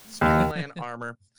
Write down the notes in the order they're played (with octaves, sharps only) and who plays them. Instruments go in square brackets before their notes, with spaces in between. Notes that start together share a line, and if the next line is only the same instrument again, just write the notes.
[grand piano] D#2